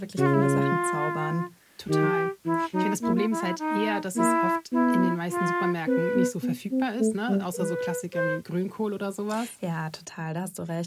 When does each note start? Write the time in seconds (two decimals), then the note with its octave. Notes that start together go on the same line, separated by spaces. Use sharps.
0.18 C#3 F#4
0.26 F4
0.34 E4
0.42 F4
1.89 D#3 G4
2.45 E3 E4
2.74 F#3 D#4
3.02 A#3 E4
3.16 F4
3.31 E4
3.40 F4
3.45 E4
3.59 D#4
4.16 A#3 E4
4.72 B3 E4
5.30 F4
5.86 C4 B4
6.15 B3
6.43 B3
6.72 C4
7.00 A3
7.29 G3
7.54 A#4
7.57 G3 B4
8.14 C5